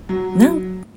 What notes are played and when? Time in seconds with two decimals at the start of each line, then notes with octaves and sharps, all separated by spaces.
0.09 F#3